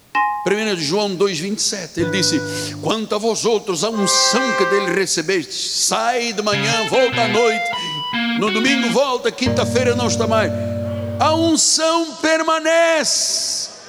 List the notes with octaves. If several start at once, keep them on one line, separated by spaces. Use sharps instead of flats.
G#5 C6 A#6 E7
G#2 D#3 D4 B4
G4 C5
C#3
A4
C4
B2
F5
B5
A#3
F#4
A#3
G2 A#2 A#3 D5